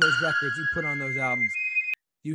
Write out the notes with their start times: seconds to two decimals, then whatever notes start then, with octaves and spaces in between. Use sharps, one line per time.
0.02 F6
0.27 G#6
0.81 C7
1.54 D#7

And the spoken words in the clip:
those records, you put on those albums, you